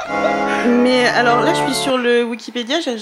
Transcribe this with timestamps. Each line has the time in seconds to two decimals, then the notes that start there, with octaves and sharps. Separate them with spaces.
0.01 E5
0.06 G#2 E3 G#3 C#4 F5
0.46 F#5
0.57 F5
0.67 D5
0.78 D#5
0.87 D2 D3 F3 A3 D4
1.28 E5
1.58 F#5
1.69 D3 F#3 A3 F5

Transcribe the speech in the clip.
Mais alors là, je suis sur le Wikipédia,